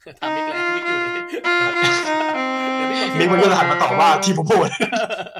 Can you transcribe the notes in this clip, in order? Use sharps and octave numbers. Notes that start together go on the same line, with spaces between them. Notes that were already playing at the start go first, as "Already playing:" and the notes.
D#4
F4
F4
F4
F4
D#4
C4
G3
F3
G3